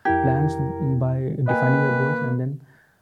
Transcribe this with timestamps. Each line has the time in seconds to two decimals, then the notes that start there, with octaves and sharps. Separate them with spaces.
0.05 F2 E4 G4 A#4 G#6
1.48 A#3 B4 D#5 G5 G#5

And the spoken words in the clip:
plans by defining your goals and then